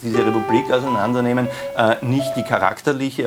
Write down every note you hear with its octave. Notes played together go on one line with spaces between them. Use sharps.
G4
A5
B5
C#5
E5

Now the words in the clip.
diese Republik auseinandernehmen, äh, nicht die charakterliche,